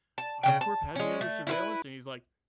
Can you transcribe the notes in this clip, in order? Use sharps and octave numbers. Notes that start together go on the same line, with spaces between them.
A5
C#3 E3 G5
A5
G#3 C#4
A3
E4 F4 B4